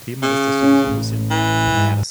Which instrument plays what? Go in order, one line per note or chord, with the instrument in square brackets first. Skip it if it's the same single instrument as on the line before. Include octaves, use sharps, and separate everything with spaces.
[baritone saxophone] C#3
[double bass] C#4
A1
[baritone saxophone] E3
[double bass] G#2